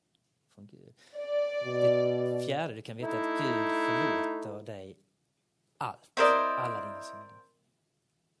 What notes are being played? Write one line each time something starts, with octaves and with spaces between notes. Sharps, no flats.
D5
B2
A3 D#4 E4
C4 E4 A#4 C5 D5 D#5